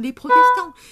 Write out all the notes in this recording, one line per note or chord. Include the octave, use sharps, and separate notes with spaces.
B4